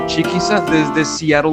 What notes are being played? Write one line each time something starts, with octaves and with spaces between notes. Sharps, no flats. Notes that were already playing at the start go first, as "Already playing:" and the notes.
Already playing: E3 A#3 G4
G3 F4
A3 D4